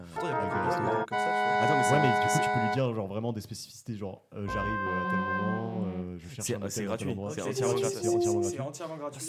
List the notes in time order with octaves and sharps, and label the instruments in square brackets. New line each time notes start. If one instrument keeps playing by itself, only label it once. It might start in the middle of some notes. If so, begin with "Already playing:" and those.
[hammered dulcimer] A4 F5 B5
D#4 G#4
A#3 F4 G4 B4
F3 A5
A2 A#3 G#5
[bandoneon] G#3 F#5 B5
[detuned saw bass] A#1 [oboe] C5
[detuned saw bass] F#3
F#3
[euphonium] G4
F4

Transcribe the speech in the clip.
Pourtant, il y a Avec beaucoup de blogs et euh, comme ça, tu vois. Attends, mais Ouais, mais du coup tu peux lui dire genre vraiment des spécificités, genre j'arrive à tel moment, je cherche un hôtel c'est gratuit, endroit. c'est entièrement c'est- gratuit. C'est entièrement gratuit.